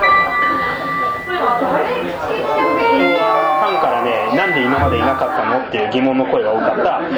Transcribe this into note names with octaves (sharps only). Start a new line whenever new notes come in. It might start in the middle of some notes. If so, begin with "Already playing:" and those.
D6 B6
A4
C5
A#4
F5
A4
D5
G5
B6
F2 D#3 D6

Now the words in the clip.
うわファンからね、なんで今までいなかったのっていう疑問の声が多かった